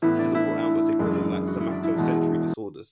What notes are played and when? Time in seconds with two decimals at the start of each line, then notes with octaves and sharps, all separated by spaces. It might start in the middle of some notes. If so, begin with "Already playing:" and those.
0.02 A2 E3 B3 E4
0.19 D4
0.35 E4
0.99 F#1 F#2 E3 G#3
1.47 F#4
1.60 E4
1.71 D4
1.83 E4
1.95 E1 E2 B2 G#3